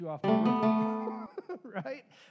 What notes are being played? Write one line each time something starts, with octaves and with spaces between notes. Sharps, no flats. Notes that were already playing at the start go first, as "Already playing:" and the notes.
G3 A3
B3
A3